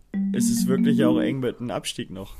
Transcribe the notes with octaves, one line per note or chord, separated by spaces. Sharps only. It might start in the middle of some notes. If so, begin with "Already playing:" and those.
G3
A#3
F#3
A#3
D#4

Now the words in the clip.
ist es wirklich auch eng mit einem Abstieg noch.